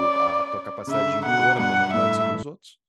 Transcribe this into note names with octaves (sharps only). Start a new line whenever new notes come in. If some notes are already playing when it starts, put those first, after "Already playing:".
Already playing: C#4 D5
C#3
D3 E5
B2 F#5
G2 F#5
A2 E5